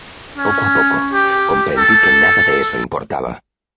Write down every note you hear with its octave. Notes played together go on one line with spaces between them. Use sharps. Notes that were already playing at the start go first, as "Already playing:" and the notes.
C#4
G4
A4